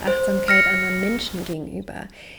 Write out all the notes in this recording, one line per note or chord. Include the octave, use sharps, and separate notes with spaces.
C5
F6 A#6 C#7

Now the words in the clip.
Achtsamkeit anderen Menschen gegenüber.